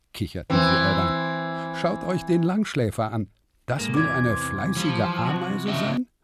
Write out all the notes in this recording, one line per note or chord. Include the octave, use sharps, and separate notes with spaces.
E3 C4
A2 G#3 A#3
E2 C3 E3 D5 D6 G#6
F3 G3
C3 F#4
C#3 D#5 E5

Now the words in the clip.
kicherten sie albern. Schaut euch den Langschläfer an. Das will eine fleißige Ameise sein?